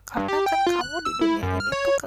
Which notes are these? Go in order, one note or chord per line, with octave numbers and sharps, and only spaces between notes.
G2
G4
G5
F4
F#6
E6
E4
F#2
F6
C#5